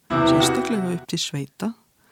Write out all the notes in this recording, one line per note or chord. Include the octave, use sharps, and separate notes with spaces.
E2 C3 E3 E4
G4
F#4